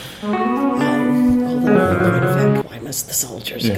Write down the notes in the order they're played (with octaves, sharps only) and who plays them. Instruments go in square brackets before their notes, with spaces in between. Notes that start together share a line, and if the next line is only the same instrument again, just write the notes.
[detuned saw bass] G#3
[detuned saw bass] A3 [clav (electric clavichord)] F#4
[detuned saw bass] B3
C#4
B3
[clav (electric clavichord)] D4
G#3
[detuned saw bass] F3 [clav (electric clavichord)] F#3
[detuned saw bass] F#2
[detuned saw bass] G#2 [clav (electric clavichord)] F3
[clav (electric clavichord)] F#3
[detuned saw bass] A2 [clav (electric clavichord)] F3
[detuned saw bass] B2
[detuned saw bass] C#3 [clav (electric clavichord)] F#3
[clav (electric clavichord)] G#3
[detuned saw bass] C#3